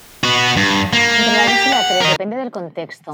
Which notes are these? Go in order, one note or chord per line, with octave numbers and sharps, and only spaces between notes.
B3 F#4
G2
A#3
G4
F#5
A#4 D#5